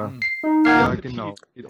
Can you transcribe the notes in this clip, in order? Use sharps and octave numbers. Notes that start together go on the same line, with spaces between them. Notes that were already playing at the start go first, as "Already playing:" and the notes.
C7
D#4
A#3 F#5 F6 G#6 C7